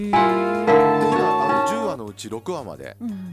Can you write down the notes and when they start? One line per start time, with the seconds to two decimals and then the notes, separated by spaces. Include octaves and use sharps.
0.13 A#3 E4 F4 F#5 G#5
0.67 D3 D#3 E4 A#4 F5 A5
1.12 F#4 C#5
1.49 C#4 D#4